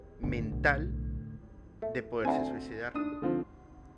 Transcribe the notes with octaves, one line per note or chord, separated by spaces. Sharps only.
G1 D#2 A2 D3
B1
A3
D2 C4 G#5
D4 D#6
D3 F3 C4